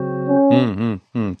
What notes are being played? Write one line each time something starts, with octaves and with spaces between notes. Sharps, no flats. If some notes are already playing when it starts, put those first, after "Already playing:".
Already playing: C#3 F#3 C4 F#4 C5
C#4